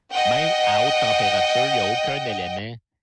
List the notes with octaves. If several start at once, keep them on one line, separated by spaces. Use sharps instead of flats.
D#5 F#5 G5